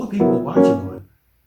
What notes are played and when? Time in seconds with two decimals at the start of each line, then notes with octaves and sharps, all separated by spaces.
0.20 F#3 B3 E4 A#4
0.55 F#3 A#3 C#4